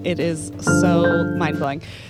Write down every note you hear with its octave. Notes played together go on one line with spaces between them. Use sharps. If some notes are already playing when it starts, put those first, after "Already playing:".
Already playing: G2
G2 D3 F3 F6
G6
F6